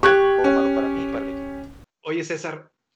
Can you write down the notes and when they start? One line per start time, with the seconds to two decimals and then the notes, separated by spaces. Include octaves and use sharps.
0.03 G4 C#6 F#6 G#6
0.44 C#4